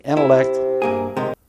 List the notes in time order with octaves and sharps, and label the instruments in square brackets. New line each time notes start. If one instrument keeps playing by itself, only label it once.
[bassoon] C3 [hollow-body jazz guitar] E4
[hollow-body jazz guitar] G2 A#3 G#4
[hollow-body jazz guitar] C3 G#3 [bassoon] D#3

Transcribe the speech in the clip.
intellect,